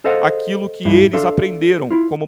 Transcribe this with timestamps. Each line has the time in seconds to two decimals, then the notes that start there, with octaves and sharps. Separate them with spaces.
0.04 G#4 A4 C5 D#5 F5 F#5
0.85 G2 E4
1.13 D4 A4 E5 F5 C6
1.90 E4 F4